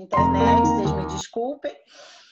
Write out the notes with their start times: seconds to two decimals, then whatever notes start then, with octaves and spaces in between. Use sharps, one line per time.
0.13 C6
0.17 F1 A#5
0.40 A#3
0.47 A#5
0.64 D#3
0.85 D#2